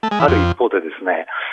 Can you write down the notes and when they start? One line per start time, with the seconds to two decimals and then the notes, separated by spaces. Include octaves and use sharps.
0.03 A3
0.11 G#3
0.20 E3
0.28 F2